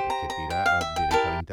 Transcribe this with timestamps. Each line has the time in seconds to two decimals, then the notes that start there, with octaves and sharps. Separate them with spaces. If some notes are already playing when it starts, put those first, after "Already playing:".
Already playing: G4 C5
0.10 A#5
0.30 A#5
0.50 G5
0.66 F5
0.81 E5
0.96 G5
1.11 E4 G4 A#4 A5